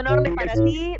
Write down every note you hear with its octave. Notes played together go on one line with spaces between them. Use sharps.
B2
A2